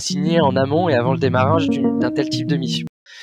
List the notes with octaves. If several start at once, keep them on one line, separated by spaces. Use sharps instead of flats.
F#3
A#3
G#2
A#2
D#4
A#2
E3
G#2
G#2
C#4
A#3
A#3
D#4
D#4
B2
E3
A#3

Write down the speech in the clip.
signer en amont et avant le démarrage d'un tel type de mission.